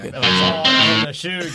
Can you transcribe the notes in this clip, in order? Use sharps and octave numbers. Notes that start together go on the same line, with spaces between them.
F#2
C4
A2